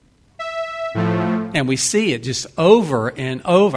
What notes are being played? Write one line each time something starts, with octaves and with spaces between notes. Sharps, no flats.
E5
A2 F3 A3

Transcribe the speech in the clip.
And we see it just over and over.